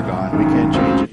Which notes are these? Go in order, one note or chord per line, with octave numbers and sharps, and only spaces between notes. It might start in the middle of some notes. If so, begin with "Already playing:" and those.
Already playing: C2 A#2 F3
G#1 F#2 D#3 G#3
C#2 C#3 F#3 C4